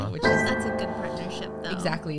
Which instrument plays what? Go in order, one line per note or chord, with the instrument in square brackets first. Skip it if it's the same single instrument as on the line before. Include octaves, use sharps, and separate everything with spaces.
[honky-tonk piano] G#1 D#2 A3 C5 G6 B6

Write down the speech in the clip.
know I which feel like is that's a good partnership, though. Exactly.